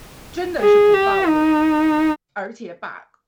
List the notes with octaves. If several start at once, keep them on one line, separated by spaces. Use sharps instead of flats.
G#4
G4
D#4